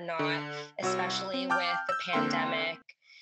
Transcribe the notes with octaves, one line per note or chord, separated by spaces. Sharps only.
D3
C2 F#4 C#5 E6
C4
G5 A5 D6 F6 G6
E6 G6
D3 A#3 C4 A#4 G5 C6